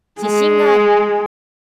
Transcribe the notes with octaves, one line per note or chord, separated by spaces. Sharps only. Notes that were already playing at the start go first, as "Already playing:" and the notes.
G#3